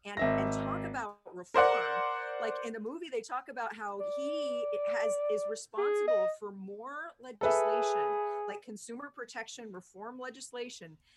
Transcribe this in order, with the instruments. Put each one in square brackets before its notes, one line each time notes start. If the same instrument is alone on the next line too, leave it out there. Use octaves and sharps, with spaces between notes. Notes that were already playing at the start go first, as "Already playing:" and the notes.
[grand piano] G#1 E5 A#6
[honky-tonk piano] A#4 C5 D5 F#5
[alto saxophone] D5
G#4
D#5
[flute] G#4 [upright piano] A4 B4 E5